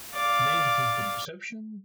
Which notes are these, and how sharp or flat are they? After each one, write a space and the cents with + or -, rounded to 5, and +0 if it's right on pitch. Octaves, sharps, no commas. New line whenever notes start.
D5 +0 F5 +0